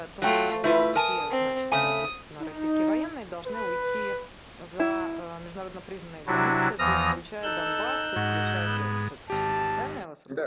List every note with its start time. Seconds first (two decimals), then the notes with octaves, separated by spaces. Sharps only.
0.22 F#3 A3 F4 G5
0.64 A3 E4 F4 B4
0.96 A#4 G#5 A5 D#6
1.30 C4
1.72 C#3 A3 G#5 D#6
2.42 D#4
3.46 B4
4.80 E4
6.27 C3 F#3 D4 E4 F#4
6.79 E2 E3 F3 D#6 F6 A#6
7.43 D#4 A4 E6 F#6 G6
8.16 G#2 F#4
8.66 B3
9.30 G#1 G4 A5